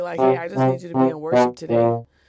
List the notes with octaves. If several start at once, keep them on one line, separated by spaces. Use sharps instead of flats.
C3
C3
C3
B2
A#2